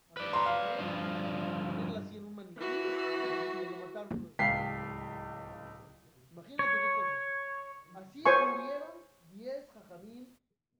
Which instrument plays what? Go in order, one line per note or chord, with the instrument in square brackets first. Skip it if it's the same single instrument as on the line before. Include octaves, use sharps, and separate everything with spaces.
[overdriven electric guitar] B4 D5
[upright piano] A#5 C6
F5
[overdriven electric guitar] G2 F3
[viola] E3 F#4
[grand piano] D1 C#2 F5 G5 B6 C7
[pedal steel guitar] C#5
[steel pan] C5 C#5 G#5 C#6